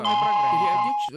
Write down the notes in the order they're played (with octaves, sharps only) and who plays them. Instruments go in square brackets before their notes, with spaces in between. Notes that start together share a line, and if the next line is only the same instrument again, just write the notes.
[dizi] G#5 [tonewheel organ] C6